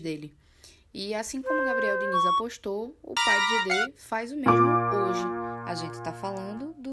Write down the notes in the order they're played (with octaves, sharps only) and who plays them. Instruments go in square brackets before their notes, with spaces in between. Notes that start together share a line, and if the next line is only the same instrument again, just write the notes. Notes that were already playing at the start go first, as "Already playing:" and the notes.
[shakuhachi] C5
[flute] C#6
[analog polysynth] A#5 B5 D6 F6 A#6
F5 F#5
[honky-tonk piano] A#2 D6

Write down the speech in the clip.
dele. E assim como Gabriel Diniz apostou, o pai de GD faz o mesmo hoje. A gente está falando do